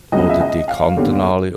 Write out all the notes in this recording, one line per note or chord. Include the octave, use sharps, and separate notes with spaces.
C#2 C#3 F#3 B3 D#5
E5
D#5
F5
D#2 D3 G3 B3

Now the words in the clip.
oder die kantonale